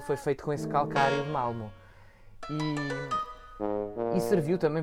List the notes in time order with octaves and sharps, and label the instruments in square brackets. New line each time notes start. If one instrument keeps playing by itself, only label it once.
[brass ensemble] D#3 G3 A3
[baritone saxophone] A#3 [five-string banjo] C#5
[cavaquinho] E5
B5
D5
B4
D#5
[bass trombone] G#2
A#2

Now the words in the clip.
foi feito com esse calcário de Malmo. E, e serviu também